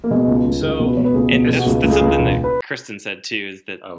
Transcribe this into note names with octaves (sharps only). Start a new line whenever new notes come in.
A#3
B2 G#3
C#2
C#2
C#2 G#4
B2
B4
B2 C#5
B4
C#2 G#4
B2
B2
F#4
C#2 G#4
C#2
G#4
C#2
E1
B4